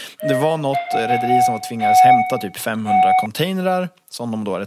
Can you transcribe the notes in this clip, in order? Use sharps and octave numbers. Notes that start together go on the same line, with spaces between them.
D#5
F5
F#5
F#5
F#5
F#5
F#5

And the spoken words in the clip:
Det var något rederi som var tvingades hämta typ 500 containrar som de då hade